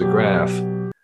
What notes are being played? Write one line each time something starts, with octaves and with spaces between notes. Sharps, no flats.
B2 F#3 G4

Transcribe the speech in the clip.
a graph